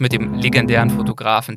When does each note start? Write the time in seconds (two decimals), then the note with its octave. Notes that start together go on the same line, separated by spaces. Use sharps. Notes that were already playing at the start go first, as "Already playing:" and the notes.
0.11 C#2
0.32 B2
0.54 C#2
0.78 C#2